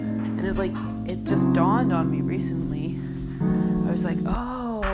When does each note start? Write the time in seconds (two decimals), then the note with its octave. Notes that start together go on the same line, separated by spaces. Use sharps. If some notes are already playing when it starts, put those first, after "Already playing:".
Already playing: A2 G#3 C4 D#4
1.27 C#3 F#3 C4 E4
3.40 E2 D#3 F#3 A3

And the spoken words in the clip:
And it, like, it just dawned on me recently. I was like, oh,